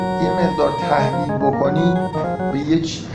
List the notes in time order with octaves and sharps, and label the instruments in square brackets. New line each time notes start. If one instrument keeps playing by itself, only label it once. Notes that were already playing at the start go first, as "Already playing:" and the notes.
Already playing: [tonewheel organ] F#3 [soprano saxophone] A#4
[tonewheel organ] F3
G#3
F3
G#3
G#3
A#3
F#3
[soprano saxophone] B4
G#4
A#4
[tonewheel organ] D#3 [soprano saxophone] A#4
[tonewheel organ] F3 [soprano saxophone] G#4
[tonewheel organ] F#3